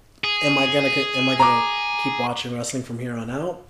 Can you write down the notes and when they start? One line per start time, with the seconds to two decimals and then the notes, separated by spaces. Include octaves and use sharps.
0.24 G#4
1.40 A#5 D6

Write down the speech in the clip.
Am I gonna Am I gonna keep watching wrestling from here on out?